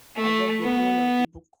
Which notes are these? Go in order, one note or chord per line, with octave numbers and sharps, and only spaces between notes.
A3
B3